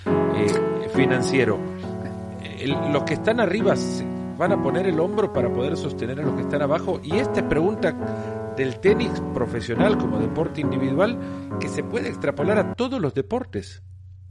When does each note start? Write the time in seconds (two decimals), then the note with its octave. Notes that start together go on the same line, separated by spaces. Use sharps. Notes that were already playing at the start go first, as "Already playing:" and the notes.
0.06 F#2 C#3 E3 G#3 G#4
0.50 A3 A4
0.94 F#2 C#3 E3 F#3 F#4
1.83 A2 F#3
2.70 A2 E3 F#3 E4
3.59 B2 F#3
4.46 B2 E3 F#3 E4
4.69 F#3 F#4
4.90 G#3 G#4
5.13 G#3 G#4
5.35 F#2 C#3 F#3 G#3 F#4
6.23 F#2 C#3 G#3
7.11 A2 G#3 G#4
7.33 B3
7.55 A3
7.77 B3
7.98 A2 G#3 A3
8.23 A3
8.87 E2 D3 F#3
9.75 E2 D3 F#3 B3
10.19 C#3 C#4
10.63 G#2 C#3 F#3 C#4
11.51 G#2 F#3
12.38 A2 F#3